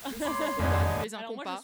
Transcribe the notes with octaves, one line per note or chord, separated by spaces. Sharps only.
C#5 B5 C6 D6
D#1 F2 G#2 D4 D#4 G#5